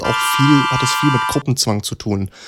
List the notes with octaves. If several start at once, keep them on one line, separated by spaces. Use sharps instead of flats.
A5 B5 C6 D6 F6 G6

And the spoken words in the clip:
auch viel, hat es viel mit Gruppenzwang zu tun.